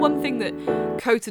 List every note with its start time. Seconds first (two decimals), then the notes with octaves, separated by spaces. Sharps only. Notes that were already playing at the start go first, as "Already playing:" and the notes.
Already playing: E2 D3 A3 D4 F#4
0.67 E2 D3 A3 D4 F#4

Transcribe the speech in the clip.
one thing that KOTOR